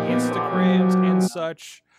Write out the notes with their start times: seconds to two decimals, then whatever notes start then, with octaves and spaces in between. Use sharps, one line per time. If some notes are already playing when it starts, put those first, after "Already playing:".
Already playing: A#2 F3 A#3 D#4 G4
0.08 B3
0.53 F#3